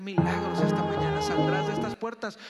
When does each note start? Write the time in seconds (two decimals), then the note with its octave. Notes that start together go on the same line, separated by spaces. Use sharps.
0.18 F2 G#4
0.58 D#3 G#3
0.97 D#2
1.37 D#3 C4 D#4
1.77 A#2